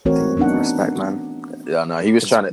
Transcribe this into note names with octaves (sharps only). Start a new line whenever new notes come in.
E3 A3 C4 F#4 A#4 C#5
B3 C4 D4 D#4 F#5